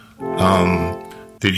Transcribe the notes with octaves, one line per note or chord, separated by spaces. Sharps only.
C3 F3 A3 C4 A4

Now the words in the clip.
Um, did